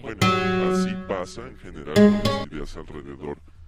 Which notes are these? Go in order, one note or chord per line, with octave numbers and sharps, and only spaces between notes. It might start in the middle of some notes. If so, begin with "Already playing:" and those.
F#3
G#3
C#4